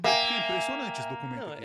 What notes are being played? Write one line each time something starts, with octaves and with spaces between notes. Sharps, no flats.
A#3 E5 G5 G#5